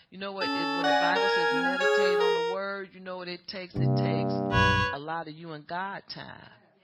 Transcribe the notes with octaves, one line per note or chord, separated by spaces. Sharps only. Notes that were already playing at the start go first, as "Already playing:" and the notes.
C#4 A4
D5 F#5 G#5 A#6
A#4 G#5 F6 G#6
C4
G#4 C#5
A#4
G2 C3 A#3
A#1 F#2 B4 C#5